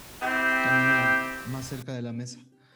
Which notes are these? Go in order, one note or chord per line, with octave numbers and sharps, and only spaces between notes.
C4 E4 G4